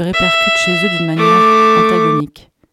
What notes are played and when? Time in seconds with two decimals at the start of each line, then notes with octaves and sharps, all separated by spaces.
0.14 E5
1.17 A3 D6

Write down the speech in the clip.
répercute chez eux d'une manière antagonique.